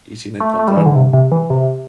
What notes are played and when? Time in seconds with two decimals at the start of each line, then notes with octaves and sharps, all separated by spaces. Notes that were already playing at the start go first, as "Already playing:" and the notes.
0.40 A3
0.59 A3
0.68 G3
0.77 E3
0.86 D3
0.95 C3
1.13 C3
1.32 E3
1.50 C3